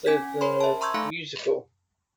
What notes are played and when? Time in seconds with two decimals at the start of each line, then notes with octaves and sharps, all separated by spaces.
0.06 C#4 G#5 G#6 B6
0.41 A#4 C5 B5 C6
0.61 E5 A5
0.81 A#5 C6 C#6 E6 G6 G#6
0.94 A3 D#4 A4 F5 B5 C#7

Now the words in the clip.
the the musical?